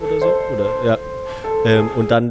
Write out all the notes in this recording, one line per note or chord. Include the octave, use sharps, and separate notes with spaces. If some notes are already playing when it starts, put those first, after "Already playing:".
Already playing: A4
C5
A4
G#4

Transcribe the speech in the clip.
oder so. Oder ja. Ähm, und dann